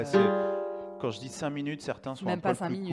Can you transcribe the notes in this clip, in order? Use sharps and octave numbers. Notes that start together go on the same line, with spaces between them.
G3 F4 G#4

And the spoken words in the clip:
euh, c'est quand je dis 5 minutes, certains sont un poil plus